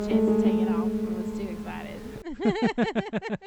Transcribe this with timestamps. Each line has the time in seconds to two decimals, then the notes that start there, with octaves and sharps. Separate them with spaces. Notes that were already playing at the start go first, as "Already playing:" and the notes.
Already playing: G#3
0.11 A3
0.28 G#3
0.45 A3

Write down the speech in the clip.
chance to take it off. I was too excited.